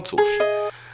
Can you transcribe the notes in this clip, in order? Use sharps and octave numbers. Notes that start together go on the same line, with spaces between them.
G#4
D#5